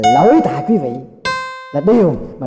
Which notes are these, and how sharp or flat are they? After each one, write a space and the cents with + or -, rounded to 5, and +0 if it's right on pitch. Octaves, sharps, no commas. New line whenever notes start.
F#5 -25
C5 -15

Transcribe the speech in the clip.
lỗi tại quý vị. Là điều mà